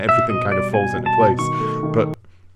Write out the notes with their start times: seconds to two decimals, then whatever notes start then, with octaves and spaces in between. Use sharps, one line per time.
0.08 B2 E5
0.30 B2 D#5
0.52 G3 D5
0.73 B2 G#5
0.96 B2
1.06 A5
1.17 B2
1.38 D#3 C#6
1.60 A3
1.83 D#3